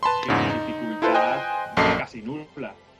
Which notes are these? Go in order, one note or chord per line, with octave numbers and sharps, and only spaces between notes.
B4 A5 B5 C6
E2 G#2 C#3
D#4
E4 F4 A4 B4 C5
C5 D#5 G5 G#5 F#6
A#1 F#2 A#3 A4 D#5 C7